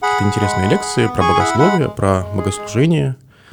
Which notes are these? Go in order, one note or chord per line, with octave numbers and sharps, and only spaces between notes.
G#4 F#5 B5
G#4
G#3
G#3
G#4
B3
G#4 G#5 C#6
G#5
E4 F#5 B5
G#3 F#5 B5
G#3
G#3
G#3
G#4
G#3